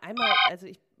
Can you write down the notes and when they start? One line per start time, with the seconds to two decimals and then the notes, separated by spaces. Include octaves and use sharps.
0.17 D#6
0.22 G5
0.26 C6
0.31 F#5